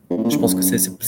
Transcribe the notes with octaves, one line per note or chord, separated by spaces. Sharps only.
F2
A2
A#2
D3
F#2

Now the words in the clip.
je pense que c'est,